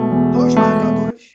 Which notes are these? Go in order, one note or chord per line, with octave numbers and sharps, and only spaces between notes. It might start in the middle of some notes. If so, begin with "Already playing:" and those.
Already playing: B2 G#3 A3
E2
B3
G#3 A3
B2